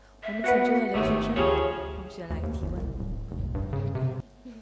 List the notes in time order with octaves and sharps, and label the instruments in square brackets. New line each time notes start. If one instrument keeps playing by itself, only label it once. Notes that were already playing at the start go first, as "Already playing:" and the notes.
[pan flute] E5
[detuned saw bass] B3 [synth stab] F#4 B4 [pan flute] F#5
[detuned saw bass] G1 [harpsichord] D#2 C3 [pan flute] A3
[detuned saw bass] D2 [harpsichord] C#3 F3 C#4 [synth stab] G4 C#5 [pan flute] G#4
[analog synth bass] D2
D#2
G1
C2
D1
F1
G2
C#3
C3